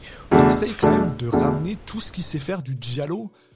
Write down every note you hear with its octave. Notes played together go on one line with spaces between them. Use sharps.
E2 B2 A3 D4
E2 B2 A3 D4
E2 B2 A3 D4